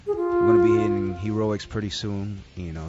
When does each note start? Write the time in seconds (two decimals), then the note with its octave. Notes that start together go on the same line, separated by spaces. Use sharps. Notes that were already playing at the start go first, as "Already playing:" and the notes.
0.07 G#4
0.16 F4